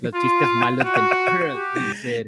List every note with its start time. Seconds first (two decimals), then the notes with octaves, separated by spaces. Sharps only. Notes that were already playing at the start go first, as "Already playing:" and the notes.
0.15 F4
0.85 F#4
1.55 G4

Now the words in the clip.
Los chistes malos del producer.